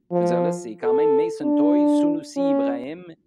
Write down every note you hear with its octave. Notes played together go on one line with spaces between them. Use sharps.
F3
A4
D4
C#4